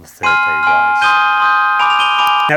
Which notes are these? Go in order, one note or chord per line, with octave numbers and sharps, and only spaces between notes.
G#5 C6 F6 C7 D#7
G#5 C6 F6
C6 D#6 G6 D#7 G7
C6 D#6 G6
G#5 B5 D6 D7 F7
F7
D#7 G7
G#5 B5 D6 D7 F7